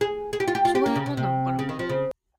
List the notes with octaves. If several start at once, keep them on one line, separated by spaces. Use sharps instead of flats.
G#4
G#4
G4
F4
G4
F4
G4
A#3
C#3
C3
C3
C#3
D#3
F3
C#3